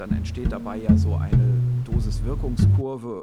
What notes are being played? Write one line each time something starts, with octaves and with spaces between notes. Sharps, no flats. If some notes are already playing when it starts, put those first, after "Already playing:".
A1 E2
A#3
F2 D3
B2
E1 G#2
G2 F4